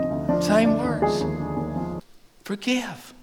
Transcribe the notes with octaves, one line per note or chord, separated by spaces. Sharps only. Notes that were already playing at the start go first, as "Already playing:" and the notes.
Already playing: D2 C3 F3 D#4 D#5
D2
F3 D4 D5
D2
D3 D4 D5
D#2
F3 G#3 G#4
D#2
D3
D#2
F3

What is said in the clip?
Same words. Forgive,